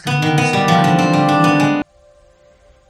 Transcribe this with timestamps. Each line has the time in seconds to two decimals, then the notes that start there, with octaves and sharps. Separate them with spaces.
0.07 B3
0.22 D#3
0.38 B3
0.53 G3
0.68 F3
0.84 D3
0.99 C4
1.13 G3
1.29 D4
1.44 B3
1.60 G#3